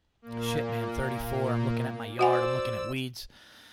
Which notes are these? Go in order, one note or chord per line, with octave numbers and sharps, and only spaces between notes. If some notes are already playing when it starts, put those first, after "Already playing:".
A#2 A#3
F#4 C5 D5 F#5 G#5 E6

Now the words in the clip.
shit, man, 34. I'm looking at my yard. I'm looking at weeds.